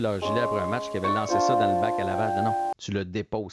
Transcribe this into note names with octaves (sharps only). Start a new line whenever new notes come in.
G#3 C#4
D5 E5 C#6
D4 F4 C5
G5